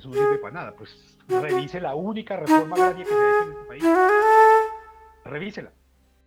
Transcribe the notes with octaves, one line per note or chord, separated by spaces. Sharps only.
G#4
F#4
F#4
D#4
F#4
G#4
E4
F#4
G#4
A4